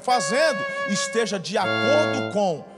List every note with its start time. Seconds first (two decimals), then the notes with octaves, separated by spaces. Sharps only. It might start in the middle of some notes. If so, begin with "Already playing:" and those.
0.11 C#5
1.63 A2 C#5 F5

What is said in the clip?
fazendo esteja de acordo com